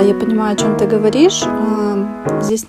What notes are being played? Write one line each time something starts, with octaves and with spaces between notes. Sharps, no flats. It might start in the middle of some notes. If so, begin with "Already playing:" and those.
Already playing: F#3 B3 F#4
D#3 A#3 E4
G#3 B3 E4 G#4
D#3 G#3 C#4 F#4